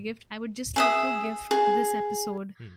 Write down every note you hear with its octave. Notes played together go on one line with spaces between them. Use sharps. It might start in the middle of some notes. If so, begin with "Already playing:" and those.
G#4 E5 D#6
G#4